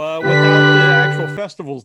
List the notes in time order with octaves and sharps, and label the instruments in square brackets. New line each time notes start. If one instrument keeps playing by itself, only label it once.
[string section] D3 B4 B6 [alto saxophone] G4 [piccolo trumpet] F#6